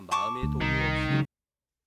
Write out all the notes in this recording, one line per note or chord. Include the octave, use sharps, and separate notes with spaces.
A5 C#6 D6
D2
C2 D#3
C#2 C#3 F#3